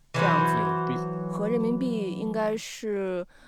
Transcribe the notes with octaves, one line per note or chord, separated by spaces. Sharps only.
E3 F#3 C5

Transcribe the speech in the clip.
这样子，纽币和人民币应该是